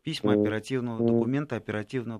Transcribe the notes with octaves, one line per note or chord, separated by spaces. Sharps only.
G#2
A#2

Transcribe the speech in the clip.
письма оперативного, документа оперативного